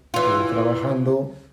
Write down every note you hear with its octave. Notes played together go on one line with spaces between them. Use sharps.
E3 F4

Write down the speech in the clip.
eh, trabajando